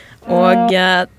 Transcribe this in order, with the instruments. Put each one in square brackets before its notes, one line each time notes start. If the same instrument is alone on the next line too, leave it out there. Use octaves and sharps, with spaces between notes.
[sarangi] A#3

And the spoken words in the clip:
Og